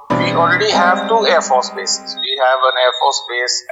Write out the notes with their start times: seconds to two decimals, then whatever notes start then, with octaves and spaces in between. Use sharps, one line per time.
0.10 A1 B2 G3 C4 D4 B5
0.71 G3 G#3 C4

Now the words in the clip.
we already have two Air Force bases. We have an Air Force base